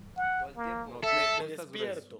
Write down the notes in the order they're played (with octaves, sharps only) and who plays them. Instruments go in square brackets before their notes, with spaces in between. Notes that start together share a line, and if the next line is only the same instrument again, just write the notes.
[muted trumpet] F#5
A#3
[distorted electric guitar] A4 [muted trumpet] E5